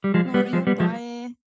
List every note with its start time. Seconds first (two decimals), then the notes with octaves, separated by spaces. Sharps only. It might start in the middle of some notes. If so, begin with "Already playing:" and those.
0.04 G3
0.14 F3 G#3
0.34 G3 B3
0.53 F3 G#3
0.67 G3 B3
0.80 F3 G#3